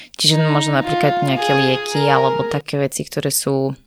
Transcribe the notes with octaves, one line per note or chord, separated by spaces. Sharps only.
D#4
F4
G#4
A#4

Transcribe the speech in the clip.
Čiže možno napríklad nejaké lieky alebo také veci, ktoré sú...